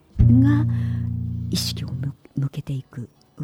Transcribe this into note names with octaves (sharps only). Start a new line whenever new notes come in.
F2 A#2